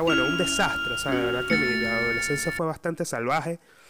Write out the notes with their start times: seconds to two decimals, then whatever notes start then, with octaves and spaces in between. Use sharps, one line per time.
0.07 C#4 E4 F6 F7
1.08 C#4 F#4
1.50 A3 F#4 A6 C#7